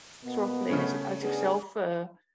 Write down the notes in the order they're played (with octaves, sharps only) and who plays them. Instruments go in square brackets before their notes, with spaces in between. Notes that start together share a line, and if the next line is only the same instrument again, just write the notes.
[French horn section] B2 A#3 B3
[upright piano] C#3 A3 C#4
[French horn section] B3 D4 G#4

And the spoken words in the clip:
zorgverleners dit uit zichzelf uh,